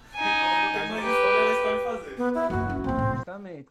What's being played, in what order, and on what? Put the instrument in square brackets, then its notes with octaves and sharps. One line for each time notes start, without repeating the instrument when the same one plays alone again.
[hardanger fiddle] D#4 G#5
G4 B4
[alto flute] B3
E4
[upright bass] F#1 F#2 [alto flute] F#4
[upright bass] C#4
[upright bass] D#1 F#3 [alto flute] C4
[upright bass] A2